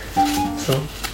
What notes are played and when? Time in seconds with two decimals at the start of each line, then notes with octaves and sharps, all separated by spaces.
0.16 D4 G5
0.37 G#5
0.44 A#3